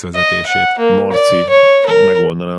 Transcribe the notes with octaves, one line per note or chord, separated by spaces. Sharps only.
D#5
F#5
A#3
D5
C#5
A#4